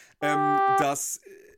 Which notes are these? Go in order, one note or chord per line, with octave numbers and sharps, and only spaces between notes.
G4